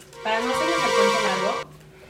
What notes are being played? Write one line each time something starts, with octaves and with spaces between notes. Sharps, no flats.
A#4 C5 B5 C#6 D6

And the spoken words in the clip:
para no hacerles el cuento largo,